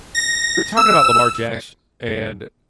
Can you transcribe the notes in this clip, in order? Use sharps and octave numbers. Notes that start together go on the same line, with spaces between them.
A#6
E6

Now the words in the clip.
We're talking about Lamar Jackson, and